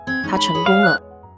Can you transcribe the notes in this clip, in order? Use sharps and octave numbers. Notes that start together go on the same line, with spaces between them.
C4 G#6
G#3 C#4 D#4
B5
G#4 C#5 E5
F5
F#6